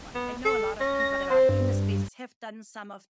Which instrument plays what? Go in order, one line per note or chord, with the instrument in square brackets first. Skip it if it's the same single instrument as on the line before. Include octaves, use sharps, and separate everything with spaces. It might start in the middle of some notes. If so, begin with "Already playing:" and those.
[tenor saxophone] B3
A4
[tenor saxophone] C#4 [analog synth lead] A#6
[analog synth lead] A#6
[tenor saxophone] C4 [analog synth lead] C5
[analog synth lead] G2